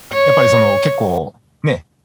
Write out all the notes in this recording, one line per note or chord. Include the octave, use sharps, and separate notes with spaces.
C#5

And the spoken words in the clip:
やっぱりその結構、ね、